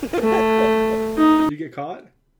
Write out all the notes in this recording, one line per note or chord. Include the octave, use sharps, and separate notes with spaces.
A3
D#4